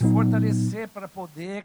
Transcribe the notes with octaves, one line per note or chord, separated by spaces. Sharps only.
A#2 F#3 B3 D#4